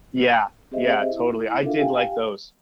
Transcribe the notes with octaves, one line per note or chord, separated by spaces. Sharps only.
C4 G4 G#4 C5 D#5 E5
E4
D4 F4 A4 A#4 E5 F5
G4 F5 G5 G#5